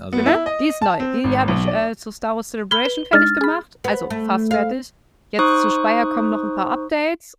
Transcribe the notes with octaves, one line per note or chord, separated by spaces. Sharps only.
B3
E4
D#5
A5
C4
G#1
B1
D5
B5 F6 G#6 G7
B4
G#3 D4 D#4 F6 A6
G#4 B5
B3
A3
F5
D#4 C5 C#6 D#6 F#6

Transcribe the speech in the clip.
Also mhm. Die ist neu. Die habe ich äh, zu Star Wars Celebration fertig gemacht. Also fast fertig. Jetzt zu Speyer kommen noch ein paar Updates.